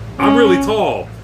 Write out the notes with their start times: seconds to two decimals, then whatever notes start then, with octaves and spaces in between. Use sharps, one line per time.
0.20 C#4